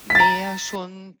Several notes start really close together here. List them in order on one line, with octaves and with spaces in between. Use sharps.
B6 A6 A#5